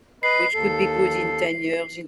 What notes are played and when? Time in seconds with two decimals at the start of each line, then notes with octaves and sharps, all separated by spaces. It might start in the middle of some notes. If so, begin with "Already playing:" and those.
0.23 B4 D#5 B5 C7
0.54 D#2 A4